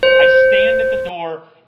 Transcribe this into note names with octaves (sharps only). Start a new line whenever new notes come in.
C5